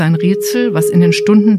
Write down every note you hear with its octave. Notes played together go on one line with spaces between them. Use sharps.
G#4